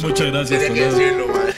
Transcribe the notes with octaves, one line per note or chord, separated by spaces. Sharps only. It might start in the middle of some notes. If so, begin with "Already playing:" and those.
G4
G4
G4
F#4
G#4
G4